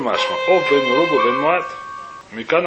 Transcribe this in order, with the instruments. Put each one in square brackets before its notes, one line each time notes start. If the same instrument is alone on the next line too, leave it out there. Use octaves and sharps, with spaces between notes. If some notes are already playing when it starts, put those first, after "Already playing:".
[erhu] C5
[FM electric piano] C#6 D6 G6